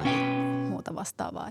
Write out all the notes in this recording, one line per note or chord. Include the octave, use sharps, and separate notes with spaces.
B2 C#4 B4 G5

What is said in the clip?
tai mm. muuta vastaavaa.